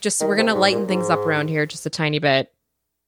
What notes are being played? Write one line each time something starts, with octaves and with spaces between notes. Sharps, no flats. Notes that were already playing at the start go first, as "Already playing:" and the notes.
D#3
C3
G#2
A#2
G#2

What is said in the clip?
Just we're gonna lighten things up around here just a tiny bit.